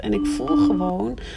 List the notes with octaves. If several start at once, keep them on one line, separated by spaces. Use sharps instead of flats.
D4
D4
D4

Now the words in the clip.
En ik voel gewoon